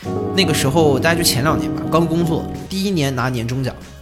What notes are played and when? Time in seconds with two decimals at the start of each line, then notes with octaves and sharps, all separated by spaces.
0.05 G#1 F#2 D#3 F#4
0.16 G#4
0.26 F#4
0.42 G#1 F#2 D#3
0.76 G#1 F#2 D#3 E4
1.13 G#1 F#2 D#3
1.48 D#2 C#3 F#3 D#4
1.60 D#4
1.72 D#4
1.84 D#2 C#3 F#3 D#4
2.20 D#2 C#3 F#3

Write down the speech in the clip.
那个时候大概就前两年吧，刚工作，第一年拿年终奖，